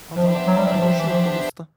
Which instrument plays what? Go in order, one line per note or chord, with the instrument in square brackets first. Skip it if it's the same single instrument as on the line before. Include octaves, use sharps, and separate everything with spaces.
[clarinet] F3 [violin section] B3 D4 G4 C5 E5
[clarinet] F#3
G3
F#3
F3
E3
F3